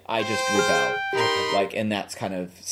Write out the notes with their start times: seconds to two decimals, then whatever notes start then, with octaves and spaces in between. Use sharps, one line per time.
0.18 C5 G5
0.55 G#4 F6
1.13 D#4 G4 A#4 B5 C6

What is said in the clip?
I just rebel. Okay. Like, and that's kind of